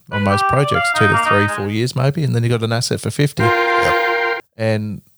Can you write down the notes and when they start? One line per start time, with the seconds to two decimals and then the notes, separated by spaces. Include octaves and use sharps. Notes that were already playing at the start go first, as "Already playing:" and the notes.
0.12 B4
0.29 G4
0.62 D5
0.75 F5
0.95 D#4
1.13 A#3
1.26 D#4
1.48 G#3
3.40 F4 A#4 G5 C6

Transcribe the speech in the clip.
on most projects two to three four years maybe, and then you got an asset for fifty. Yep. And